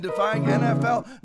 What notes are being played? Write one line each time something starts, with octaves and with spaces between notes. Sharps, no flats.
A#4 B4 D#5
C#3 E3
B3 D4 G#4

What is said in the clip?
defying NFL,